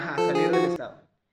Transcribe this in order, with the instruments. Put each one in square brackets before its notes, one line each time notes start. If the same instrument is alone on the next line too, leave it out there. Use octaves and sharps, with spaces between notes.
[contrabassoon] F3 [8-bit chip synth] A4
[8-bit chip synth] G#4
F#4